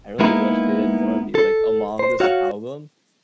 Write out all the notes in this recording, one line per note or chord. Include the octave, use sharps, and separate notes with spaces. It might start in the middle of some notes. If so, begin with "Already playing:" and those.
G#3 A#3 B3 D#4 E4
A4
C5
F#4 C#5 F5 F#5